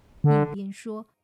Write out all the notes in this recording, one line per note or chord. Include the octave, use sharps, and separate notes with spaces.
D3